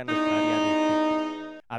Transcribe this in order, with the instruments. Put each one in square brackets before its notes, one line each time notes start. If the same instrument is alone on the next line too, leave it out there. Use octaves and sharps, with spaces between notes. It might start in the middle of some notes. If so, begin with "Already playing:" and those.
[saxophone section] E2 D#4